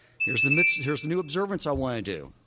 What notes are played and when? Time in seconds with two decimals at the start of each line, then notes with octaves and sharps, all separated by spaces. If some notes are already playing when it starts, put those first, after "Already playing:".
0.20 E7
0.37 E7
0.50 E7
0.56 D7